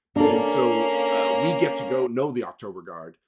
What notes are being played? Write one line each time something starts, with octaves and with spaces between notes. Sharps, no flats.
A#3 C#4 D4 A4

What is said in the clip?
And so uh, we get to go know the Oktober Guard.